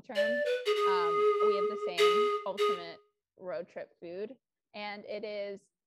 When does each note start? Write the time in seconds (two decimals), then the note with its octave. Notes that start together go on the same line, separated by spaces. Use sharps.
0.16 D5
0.46 B4
0.66 G#4
0.76 G#4
1.98 G#4
2.58 G#4